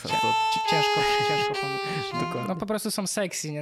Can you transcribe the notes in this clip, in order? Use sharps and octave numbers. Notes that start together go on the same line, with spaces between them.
A4
G#4
G4
F4